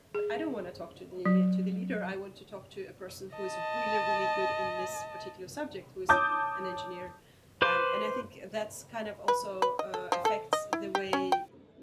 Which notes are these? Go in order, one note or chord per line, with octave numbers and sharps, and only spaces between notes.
G#4
F#3
D#5 A5
C#5 A5 D6 D#6 G6
B4 C5 D6
B4
B4
D#5
A4
F3
A4
D#5
E4
G4
C#4
G5